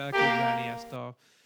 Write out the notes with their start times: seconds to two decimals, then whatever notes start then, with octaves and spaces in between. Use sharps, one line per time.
0.13 A#3 G4